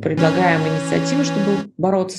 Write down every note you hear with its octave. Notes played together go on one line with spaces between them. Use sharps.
E3 C#4 C#5